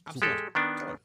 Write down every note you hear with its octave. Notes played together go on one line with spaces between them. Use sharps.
G#3 G4 A4
D#3 B3 D4